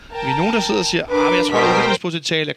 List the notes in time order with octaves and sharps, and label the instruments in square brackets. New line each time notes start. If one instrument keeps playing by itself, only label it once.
[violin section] A#4 G5 A5
[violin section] D4 A#4 D6 [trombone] B4
[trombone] B2 [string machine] A#4 C5 G5 [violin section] B6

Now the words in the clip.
Vi er nogen, der sidder og siger, ah, men jeg tror, der er udviklingspotentiale, jeg